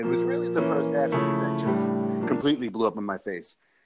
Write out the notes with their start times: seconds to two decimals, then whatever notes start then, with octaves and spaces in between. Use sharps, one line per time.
0.03 A#2 F3 A#3
0.57 E3 A#3 C#4
1.12 C#3 F3 A3 E4
1.65 A2 G3 D4
2.21 F3 A#3 D4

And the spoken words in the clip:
It was really the first half of me that just completely blew up in my face.